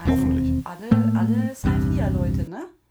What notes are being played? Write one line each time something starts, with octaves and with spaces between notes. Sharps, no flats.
E1 D#2 C#3 C4
A2 A3 A#3
A#1 E2 G2 C3